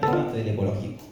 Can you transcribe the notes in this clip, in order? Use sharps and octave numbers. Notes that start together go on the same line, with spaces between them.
B3 F4 A4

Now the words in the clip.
tema del ecológico.